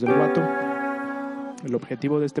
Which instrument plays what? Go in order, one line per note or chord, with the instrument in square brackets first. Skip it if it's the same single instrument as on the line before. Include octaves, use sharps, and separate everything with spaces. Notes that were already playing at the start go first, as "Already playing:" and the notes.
[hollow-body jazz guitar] B3 G4 G5 [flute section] C#4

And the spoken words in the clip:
del guato. El objetivo de este